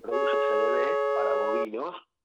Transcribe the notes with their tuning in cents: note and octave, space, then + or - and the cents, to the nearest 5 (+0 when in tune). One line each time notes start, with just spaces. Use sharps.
G#4 +40 C#5 +15